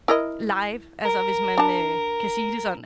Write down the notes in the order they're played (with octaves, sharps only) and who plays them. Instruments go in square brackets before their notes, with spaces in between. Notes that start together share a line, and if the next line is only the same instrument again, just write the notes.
[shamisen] E4 A#4 D#5
[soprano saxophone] A#4
[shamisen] D4 A5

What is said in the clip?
live, altså hvis man øh, kan sige det sådan.